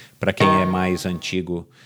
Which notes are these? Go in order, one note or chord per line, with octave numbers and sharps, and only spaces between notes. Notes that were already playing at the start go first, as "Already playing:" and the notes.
D#3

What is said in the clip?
para quem é mais antigo,